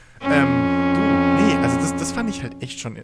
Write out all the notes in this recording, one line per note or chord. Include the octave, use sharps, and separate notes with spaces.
F2 C#4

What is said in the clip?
ähm, du, nee, also das, das fand ich halt echt schon.